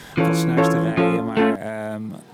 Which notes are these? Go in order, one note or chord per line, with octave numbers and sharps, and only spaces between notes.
E3 C#4 F4 A4 C#5
C#4 F4 A4 C#5
F3 C#4 F4 A4
A3 C#4 F4 A4